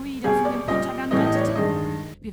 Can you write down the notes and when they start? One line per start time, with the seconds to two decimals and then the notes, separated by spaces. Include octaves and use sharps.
0.24 B2 G3 G#4
0.45 D5
0.67 A#2 G3 D#5
1.11 A2 E3 G3 D#5
1.27 D#5
1.35 C#5
1.41 D5
1.55 G2 D#3 G#3 D#5